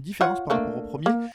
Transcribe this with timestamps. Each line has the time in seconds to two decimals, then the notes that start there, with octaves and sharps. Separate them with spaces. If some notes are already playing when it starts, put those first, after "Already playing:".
0.21 F4 C#5 F#5
0.50 A3 A#3 D4
1.06 A#3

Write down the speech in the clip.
différence par rapport au premier